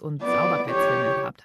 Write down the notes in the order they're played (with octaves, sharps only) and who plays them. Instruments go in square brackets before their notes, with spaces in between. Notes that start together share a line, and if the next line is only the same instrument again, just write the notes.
[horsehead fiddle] B3 D5
G4 C#5